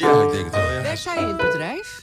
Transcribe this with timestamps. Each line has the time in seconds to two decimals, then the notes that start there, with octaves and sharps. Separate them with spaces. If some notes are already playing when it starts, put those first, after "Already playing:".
0.03 D3
0.53 D#5
1.17 E4
1.39 B4